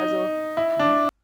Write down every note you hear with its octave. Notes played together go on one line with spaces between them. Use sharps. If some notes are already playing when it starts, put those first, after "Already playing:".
Already playing: D#4
E4
D4